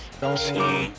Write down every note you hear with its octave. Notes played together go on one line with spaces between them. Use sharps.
A#4 F5 G5
D#4 A#4 D6 G6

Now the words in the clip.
Então, Sim.